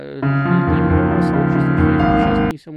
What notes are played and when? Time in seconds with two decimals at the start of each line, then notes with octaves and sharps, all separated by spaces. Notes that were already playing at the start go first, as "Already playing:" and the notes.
0.22 C#3
0.45 F3
0.67 D#2
0.90 D#2
1.11 F3
1.34 C#3
1.55 C#3
1.78 D#2
2.00 G#1 F5
2.22 G#1